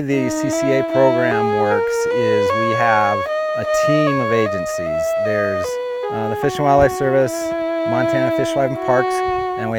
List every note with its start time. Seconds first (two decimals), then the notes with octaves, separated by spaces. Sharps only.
0.13 D#4
0.53 E4
0.92 E4
1.31 G#4
1.71 A#4
2.11 B4
2.49 C#5
3.28 D#5
3.67 D#5
4.07 C#5
4.46 D#5
4.86 E5
5.25 D#5
5.64 B4
6.03 G#4
6.43 F#4
7.21 E4
8.79 F#4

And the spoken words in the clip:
the CCA program works is we have a team of agencies. There's uh, the Fish and Wildlife Service, Montana Fish, Wildlife and Parks, and we